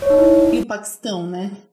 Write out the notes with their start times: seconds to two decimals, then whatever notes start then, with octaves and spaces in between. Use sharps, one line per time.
0.02 C#5
0.10 D#4
0.18 E4